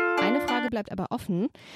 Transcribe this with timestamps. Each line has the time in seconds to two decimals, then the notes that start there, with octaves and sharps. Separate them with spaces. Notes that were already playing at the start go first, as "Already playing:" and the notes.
Already playing: F4 A4
0.18 D4
0.48 D4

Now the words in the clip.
Eine Frage bleibt aber offen,